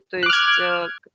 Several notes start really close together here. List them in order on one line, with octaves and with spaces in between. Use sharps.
F#6 D6 F6 G#6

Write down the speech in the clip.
то есть, э, как